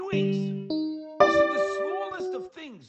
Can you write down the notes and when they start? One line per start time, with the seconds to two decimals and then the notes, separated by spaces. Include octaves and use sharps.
0.13 D3 G3
0.70 D#4
1.20 E4 G4 D5
2.20 F#4